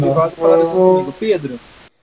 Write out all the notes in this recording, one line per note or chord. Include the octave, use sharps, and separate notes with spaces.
E3
F#3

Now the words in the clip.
privado e falaram assim comigo, Pedro,